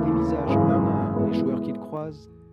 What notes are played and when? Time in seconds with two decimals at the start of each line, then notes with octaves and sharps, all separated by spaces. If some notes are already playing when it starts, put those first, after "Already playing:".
Already playing: D#2 C#3 E3 A3 E4
0.46 G#1 F#2 C#3 E3 G#3
1.14 A2 G#3 B3